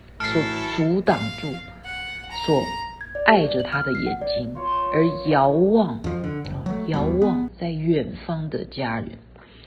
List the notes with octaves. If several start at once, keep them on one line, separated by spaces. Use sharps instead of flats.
A2 E3 F#3 E4 A4 F6 C7
F5
F#5
A#5
G#6
D5
G4
D5
F#7
F6
C7
F#5
D5
F4 C#5
F2 F3
D3
F#1
F#3 A3
D#1 D#2 B2 G3
B3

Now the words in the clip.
所阻挡住。所爱着他的眼睛，而遥望啊，遥望在远方的家人。